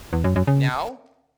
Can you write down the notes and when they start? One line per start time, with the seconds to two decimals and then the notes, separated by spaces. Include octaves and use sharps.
0.13 E2
0.24 F#2
0.36 F#2
0.47 C#3